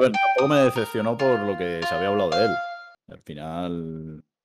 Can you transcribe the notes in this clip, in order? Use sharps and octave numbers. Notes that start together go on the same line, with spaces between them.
G5
D#6
A#4
F4
F4
F5